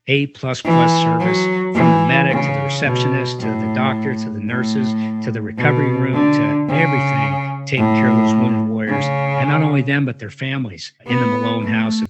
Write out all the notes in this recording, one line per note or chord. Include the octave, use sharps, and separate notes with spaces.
E3
F#3
E3
C#3
B2
A2
A2
B2
D3
C#3
A2
C#3
B3
A3